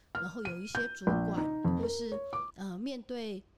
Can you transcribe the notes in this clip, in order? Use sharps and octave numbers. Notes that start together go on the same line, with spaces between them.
F6
D#7
G6
A#1
D#4
F2
A#4
C#5
D6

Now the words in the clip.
然后有一些主管或是呃面对。